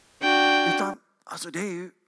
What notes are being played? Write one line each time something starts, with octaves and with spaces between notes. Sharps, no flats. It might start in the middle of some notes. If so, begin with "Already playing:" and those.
D4 F#4 G5